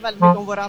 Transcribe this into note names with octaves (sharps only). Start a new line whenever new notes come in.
F3